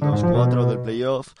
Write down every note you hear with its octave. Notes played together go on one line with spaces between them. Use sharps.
D3
G#2
F3
B2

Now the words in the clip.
los cuatro del playoff.